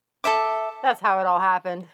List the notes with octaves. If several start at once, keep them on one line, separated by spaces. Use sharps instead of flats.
A4 A#4 E5 D6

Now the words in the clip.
That's how it all happened.